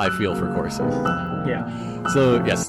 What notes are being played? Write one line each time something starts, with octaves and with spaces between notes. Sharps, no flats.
F#2 E6 F#6
C#3 F#3 A#3
C#2
C3 D#3 G#3 B3
F2 E6 F#6
C3 D#3 G3 A#3
A#2
F3 G#3
F2 E6 F#6
C3 F3 A3 C#4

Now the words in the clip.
I feel for Corson. Yeah. So, yes,